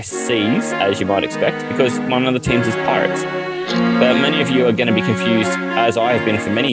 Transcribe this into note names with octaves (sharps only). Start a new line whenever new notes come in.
D#3 A#3 C#4 F#4
F4
F4
D#4
D#3 G#3 B3
D#3 F#3 C#4 F4
F#4
F#4
F3 A#3 C#4
F#3 C#4
F4
F4
D#3 A#3 C#4 F4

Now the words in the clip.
seas, as you might expect, because one of the teams is Pirates. But many of you are going to be confused, as I have been for many